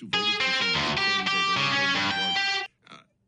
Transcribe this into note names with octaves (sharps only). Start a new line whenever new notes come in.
G#4
C4
A#4
D2
G4
G4
C#3
C#4
G2
G5
G4